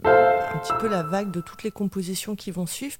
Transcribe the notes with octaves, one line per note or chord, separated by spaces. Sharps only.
A4 C5 F5
E6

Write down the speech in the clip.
un petit peu la vague de toutes les compositions qui vont suivre,